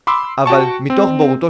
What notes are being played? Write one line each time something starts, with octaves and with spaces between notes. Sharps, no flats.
B5 C6 D6 E6
F#4 G5 A5 C#6
C4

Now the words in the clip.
אבל מתוך בורותו